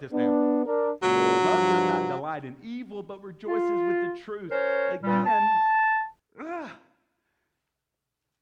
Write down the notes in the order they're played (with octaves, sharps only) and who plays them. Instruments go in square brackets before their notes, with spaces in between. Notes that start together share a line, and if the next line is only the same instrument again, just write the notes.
[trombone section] B3 D4
D4 A#4
[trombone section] C#2 A#2 [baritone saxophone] F#3
[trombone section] G2 F3
[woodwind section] F4
C#4 A#4 C5 C#5
G2 A#2 G3
A5